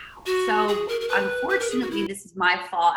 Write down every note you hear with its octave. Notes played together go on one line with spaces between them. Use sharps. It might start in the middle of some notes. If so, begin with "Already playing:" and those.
F#4
G#4
A#4
A#4
B4
B4
A#4
G#4
F#4
E4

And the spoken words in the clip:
So unfortunately, this is my fault.